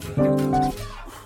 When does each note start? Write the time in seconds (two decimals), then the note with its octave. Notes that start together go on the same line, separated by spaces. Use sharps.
0.17 D3 G3 C4 D5
0.53 F#5